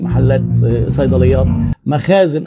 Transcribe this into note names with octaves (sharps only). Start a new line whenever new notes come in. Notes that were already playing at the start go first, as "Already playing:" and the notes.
Already playing: F3
A#1
A#2
A#2
C2
C2
F2 F3
G1 A3
G1 A#3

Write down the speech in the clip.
محلات آه، صيدليات مخازن